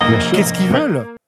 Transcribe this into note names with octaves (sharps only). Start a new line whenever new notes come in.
F1 A#1 D#2 A#3 D#5